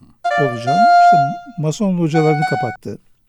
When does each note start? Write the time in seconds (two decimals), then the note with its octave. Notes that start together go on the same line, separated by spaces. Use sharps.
0.25 F5
0.31 D5
0.67 F5
2.15 F#5
2.42 F#5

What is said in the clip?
olacağım. İşte Mason hocalarını kapattı.